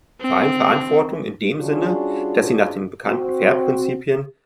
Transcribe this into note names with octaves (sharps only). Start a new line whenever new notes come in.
C4
G3 C#4 D4 F4 F#4 G#4
C4 F#4